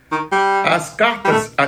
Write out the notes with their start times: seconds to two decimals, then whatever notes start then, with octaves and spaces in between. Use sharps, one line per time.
0.12 D#3
0.32 G3
1.25 G3
1.31 A3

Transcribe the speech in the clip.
As cartas a